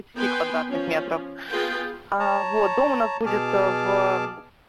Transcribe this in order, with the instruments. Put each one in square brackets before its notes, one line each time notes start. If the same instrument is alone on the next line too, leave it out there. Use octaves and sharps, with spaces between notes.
[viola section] B3 B4 G5 G#5 C6
F3 C#4
B3 F4 G#4 B4 G5
[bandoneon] C#5 A5 A#5
B2 G#4 A5 D6 F6